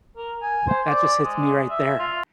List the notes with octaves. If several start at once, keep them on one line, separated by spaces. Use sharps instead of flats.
A#4
G#5
C5
D5
G#3
E5
F4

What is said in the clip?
That just hits me right there.